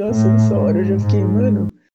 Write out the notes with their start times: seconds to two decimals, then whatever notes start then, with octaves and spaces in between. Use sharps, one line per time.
0.08 A2
0.53 G#2
0.99 G#2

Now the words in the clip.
Nossa, nessa hora eu já fiquei, mano, o